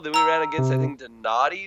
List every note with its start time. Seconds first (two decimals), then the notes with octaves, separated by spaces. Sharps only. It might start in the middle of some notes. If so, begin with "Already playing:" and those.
0.14 A#5 E6
0.58 C3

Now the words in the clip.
Then we ran against I think Donati.